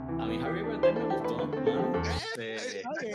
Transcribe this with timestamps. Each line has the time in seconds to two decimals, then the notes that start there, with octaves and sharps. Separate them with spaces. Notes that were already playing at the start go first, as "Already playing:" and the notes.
Already playing: D2 C3
0.08 E3
0.27 B3
0.46 G4
0.64 D4
0.83 E3 C5
0.96 A4
1.00 D4
1.10 G4
1.20 A3 B4
1.38 D3 B4
1.53 A4
1.57 C4
1.66 A4
1.75 F3 G4
1.94 E2 A4